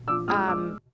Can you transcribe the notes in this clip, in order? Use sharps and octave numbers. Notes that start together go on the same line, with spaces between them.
F3 D6 E6
G#3 D#6 F6
A#2 D6 E6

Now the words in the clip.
um